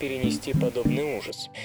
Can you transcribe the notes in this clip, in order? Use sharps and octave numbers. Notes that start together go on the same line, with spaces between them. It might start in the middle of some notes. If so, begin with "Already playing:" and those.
A#2 A3 D4
D#3 G3 C4
D3 G3 A#3 D4